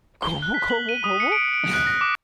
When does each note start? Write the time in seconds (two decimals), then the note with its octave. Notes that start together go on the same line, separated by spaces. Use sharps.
0.23 G7
0.42 F#6
0.54 B6
0.70 F#7
0.89 D#7
1.04 D#6
1.20 C#7
1.32 D7
1.53 D7
1.73 F#6
1.87 A#6
2.01 D6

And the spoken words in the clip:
¿Cómo? ¿Cómo? ¿Cómo?